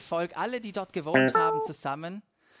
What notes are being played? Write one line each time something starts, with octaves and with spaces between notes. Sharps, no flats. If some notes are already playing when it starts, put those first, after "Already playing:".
C3
A4